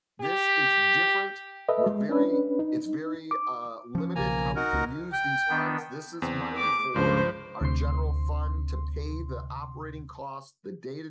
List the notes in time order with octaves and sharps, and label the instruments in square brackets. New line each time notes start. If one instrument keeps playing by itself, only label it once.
[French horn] G4
[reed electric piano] A4 B4 D#5 E5
G#3
C#4 D4 B4
D#4
D6
[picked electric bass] F3 C#4
[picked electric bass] B1 C#3 F3 [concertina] A#3 G#5 A#5
[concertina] D#4 F#4 A#4
[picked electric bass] C#2
[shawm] G5
[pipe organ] D#3 B3 D4
[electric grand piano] E2 C4
[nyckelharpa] D6
[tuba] C#2 [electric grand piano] G2 F3 [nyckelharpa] C5
[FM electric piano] D2 C3 C6